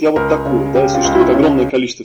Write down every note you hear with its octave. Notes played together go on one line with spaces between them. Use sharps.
C#2 A#4
C#3
C#3 G4
F4
C#2
E4
C#3 C#4